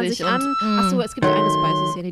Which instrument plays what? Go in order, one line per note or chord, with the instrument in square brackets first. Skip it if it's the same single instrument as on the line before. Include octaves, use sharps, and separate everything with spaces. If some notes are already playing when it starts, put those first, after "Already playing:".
[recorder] E6
[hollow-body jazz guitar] D#3 F#3 A3 [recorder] C6